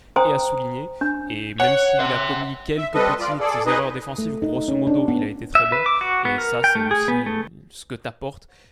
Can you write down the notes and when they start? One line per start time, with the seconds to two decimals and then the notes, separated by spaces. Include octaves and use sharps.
0.16 C5 G5 G#5 A#5 D#6
1.01 D4
1.60 C#5 F#5
1.99 C5 E5
2.78 E5
2.94 G3 C4 A4 B4 D#5
3.20 F4 D5
3.40 G#4 A4 D5
3.66 D#4 G#4 B4 D#5
4.18 A3
4.42 D#4
4.68 C#4
4.87 D4
5.08 B3
5.55 E5
5.72 B4
5.86 D6
6.01 F#4
6.25 B3
6.38 A#4
6.64 G5
6.75 A3
6.91 G#4
7.08 B3
7.26 A3